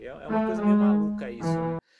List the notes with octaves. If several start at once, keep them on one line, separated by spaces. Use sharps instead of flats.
A3
G#3
E3